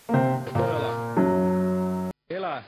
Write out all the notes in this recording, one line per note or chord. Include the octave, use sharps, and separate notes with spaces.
A#3
C3 C4
A#2 A#3
F#2 F#3